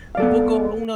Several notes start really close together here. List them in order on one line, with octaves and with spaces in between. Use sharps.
F5 D5 A4 B3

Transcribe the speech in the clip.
Un poco uno